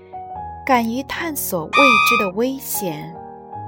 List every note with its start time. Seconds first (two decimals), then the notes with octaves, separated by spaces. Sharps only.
1.74 D6 D#6